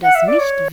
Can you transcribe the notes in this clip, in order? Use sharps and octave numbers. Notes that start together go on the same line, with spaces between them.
F#5
E5
D5
C#5